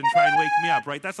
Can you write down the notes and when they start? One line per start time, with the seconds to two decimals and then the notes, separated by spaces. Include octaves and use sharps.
0.04 A#5
0.15 F5
0.25 G5
0.36 G#5